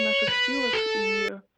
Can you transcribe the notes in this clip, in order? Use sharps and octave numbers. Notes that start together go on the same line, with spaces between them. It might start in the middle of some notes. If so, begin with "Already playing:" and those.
Already playing: C#5
B4
A4